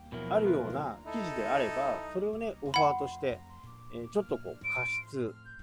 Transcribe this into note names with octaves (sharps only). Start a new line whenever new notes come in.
B2 F3 F#3 E4 A#4
A3 F4 B4
D#4 E4 A4
F#5 B5
D7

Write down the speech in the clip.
あるような記事であれば、それをね、オファーとして、え、ちょっとこう、過失